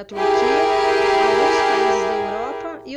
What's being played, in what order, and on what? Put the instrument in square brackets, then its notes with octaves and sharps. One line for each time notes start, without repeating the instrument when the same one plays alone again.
[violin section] E4 G4 G#4 A#4